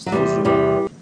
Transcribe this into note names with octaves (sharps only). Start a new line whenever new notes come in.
F#3
E2 C3 E3 G3
E2 C3 E3 G3